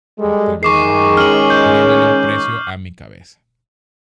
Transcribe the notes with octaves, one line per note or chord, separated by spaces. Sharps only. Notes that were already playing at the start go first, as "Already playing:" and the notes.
G3 G#3 A4
D#3 G#3 G#4 C#6 D6 C7
C#4 F6 F#7
G6